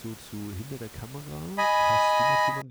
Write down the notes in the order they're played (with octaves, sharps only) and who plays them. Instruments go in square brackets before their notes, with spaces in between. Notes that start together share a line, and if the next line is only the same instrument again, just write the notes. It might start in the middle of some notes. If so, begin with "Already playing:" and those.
[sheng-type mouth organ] D#5 G#5 B5